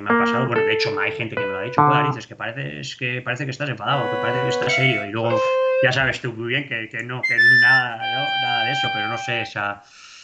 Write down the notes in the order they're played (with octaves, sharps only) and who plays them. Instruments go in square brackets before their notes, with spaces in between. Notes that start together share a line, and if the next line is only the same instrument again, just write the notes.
[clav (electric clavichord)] A#3
A4
B4
D3
[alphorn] B3 [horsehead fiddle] B4 C#5
[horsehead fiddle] E5 F5 [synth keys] C#7
[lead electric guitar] C5
[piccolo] C7
A6
G5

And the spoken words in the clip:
me ha pasado, bueno, de hecho hay gente que me lo ha dicho, joder, Aritz, es que parece, es que parece que estás enfadado, que parece que estás serio, y luego ya sabes tú muy bien que, no, que nada, nada de eso, pero no sé, o sea,